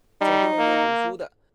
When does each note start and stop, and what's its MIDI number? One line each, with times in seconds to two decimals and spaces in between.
0.21 0.47 55
0.21 0.84 63
0.59 1.08 58